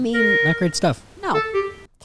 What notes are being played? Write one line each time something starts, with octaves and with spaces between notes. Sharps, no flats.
A#4
A4
G4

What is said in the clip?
mean, Not great stuff. no.